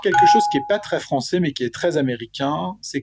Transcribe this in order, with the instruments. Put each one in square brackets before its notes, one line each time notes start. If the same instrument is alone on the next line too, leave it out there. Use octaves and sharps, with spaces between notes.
[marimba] G#5 F#6